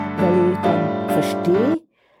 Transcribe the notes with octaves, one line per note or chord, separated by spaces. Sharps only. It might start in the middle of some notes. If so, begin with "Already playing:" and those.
Already playing: G2 D3 A3 D4
G2 D3 A3 D4
A2 G3 D4 F4
A2 G3 D4 F4
A2 G3 D4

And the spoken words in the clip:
weil ich dann verstehe,